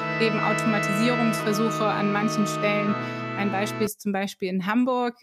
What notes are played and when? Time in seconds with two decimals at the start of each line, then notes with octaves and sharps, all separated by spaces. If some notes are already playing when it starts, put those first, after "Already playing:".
Already playing: D#3 A3 E4 B4 E5
1.39 D#3 A3 D#4 F#4
2.87 B2 A3 E4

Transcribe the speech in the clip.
eben Automatisierungsversuche an manchen Stellen. Ein Beispiel ist zum Beispiel in Hamburg.